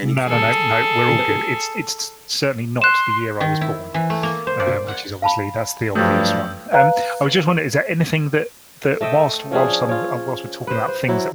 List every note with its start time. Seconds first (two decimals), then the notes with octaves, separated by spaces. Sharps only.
0.24 G#4 A4
2.82 C6 F#6 E7
3.41 D#3
3.61 E4
3.94 E3
4.10 A3
4.23 A#3
4.47 C5
4.60 D5
4.88 F#5
5.22 F5 A5 B5
5.95 G2 F3 F#3 A3 D#6 E6 G6
6.72 B4 F5 A#5 F#6
9.01 A3 D#5 E5 G5
9.51 F3 C#4 D4 G#4
9.89 F4 C#5
10.67 B4 C5
10.88 C5
11.08 F#3 E4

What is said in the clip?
any. No, no, no, no. We're all good. It's it's certainly not the year I was born, um, which is obviously that's the obvious one. Um, I was just wondering, is there anything that that whilst whilst um, whilst we're talking about things that